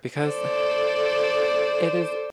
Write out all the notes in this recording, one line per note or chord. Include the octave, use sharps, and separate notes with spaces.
A4 C5 D5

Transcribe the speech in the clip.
Because it is